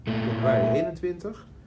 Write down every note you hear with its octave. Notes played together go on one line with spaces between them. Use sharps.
A#2 A3
E5